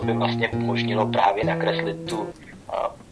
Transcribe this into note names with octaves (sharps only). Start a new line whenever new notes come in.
A#2
A#2
E3
F3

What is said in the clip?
by vlastně umožnilo právě nakreslit tu